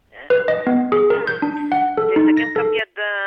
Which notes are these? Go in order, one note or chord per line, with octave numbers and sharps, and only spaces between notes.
B4
D#5
B3
G#4
A#4
G6
D4
F#5
A4
D#4
A#6
A4